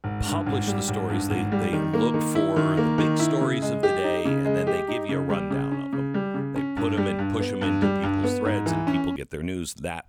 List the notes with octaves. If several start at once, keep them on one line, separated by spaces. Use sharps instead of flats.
G#1
G2
G#1
G3
G#1
G2
G#1
G3
D#3
A#3
D#3
E4
D#3
A#3
D#3
E4
C#3
G#3
G4
D#4
C#3
G#3
G4
D#4
C#3
G3
C#3
C#4
C#3
G3
C#3
C#4
G2
G3
G2
B3
G2
G3
G2
B3
G#2
E3
C#4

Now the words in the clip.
publish the stories. They they look for the big stories of the day, and then they give you a rundown of them. They put them and push them into people's threads, and people get their news that